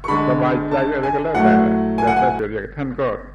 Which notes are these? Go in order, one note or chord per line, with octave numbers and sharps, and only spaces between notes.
C#6
D3 G#3 B5
A5
G#5
A2 F#3 A3 F#5
G#5
F#5
G#5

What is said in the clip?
สบายใจอะไรก็แล้วแต่แต่แล้วแต่เรียกท่านก็